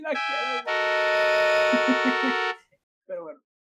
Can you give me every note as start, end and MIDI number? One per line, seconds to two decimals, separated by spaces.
0.15 0.59 76
0.15 0.59 79
0.15 0.59 80
0.67 2.50 66
0.67 2.50 69
0.67 2.50 70
0.67 2.15 75